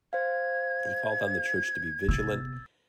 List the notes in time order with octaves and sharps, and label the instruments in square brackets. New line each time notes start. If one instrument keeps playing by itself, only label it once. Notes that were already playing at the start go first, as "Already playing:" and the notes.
[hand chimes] C5 F5 [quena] G#6
[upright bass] C3 B3 [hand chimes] E6 A6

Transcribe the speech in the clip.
He called on the Church to be vigilant